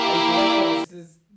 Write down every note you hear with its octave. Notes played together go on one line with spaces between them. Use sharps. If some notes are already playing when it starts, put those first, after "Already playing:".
Already playing: A#3 E4 G4
D5